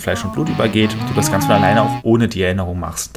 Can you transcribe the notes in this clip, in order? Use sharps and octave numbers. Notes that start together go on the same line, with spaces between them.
A#3
A3
B3
G2
G#2 A3
A2
A#2 B3
C3
D3 C#4
D#4
C#3
D4
D#3 C#4
E3
D3
C#3
C3
B2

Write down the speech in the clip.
Fleisch und Blut übergeht und du das ganz von alleine auch ohne die Erinnerung machst.